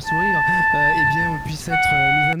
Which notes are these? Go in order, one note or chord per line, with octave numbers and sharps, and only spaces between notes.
A5
F#5